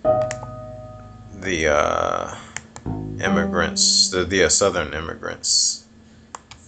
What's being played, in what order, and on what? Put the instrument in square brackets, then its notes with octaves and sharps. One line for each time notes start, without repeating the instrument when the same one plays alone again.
[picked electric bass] G#1 B2 [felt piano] D#5 F#5
[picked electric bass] G#1
G3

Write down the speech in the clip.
the uh, immigrants, the, the uh, southern immigrants.